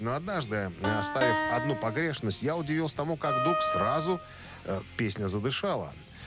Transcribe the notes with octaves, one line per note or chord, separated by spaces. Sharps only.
D4
D#4
D#5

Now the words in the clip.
Но однажды, оставив одну погрешность, я удивился тому, как вдруг сразу э, песня задышала.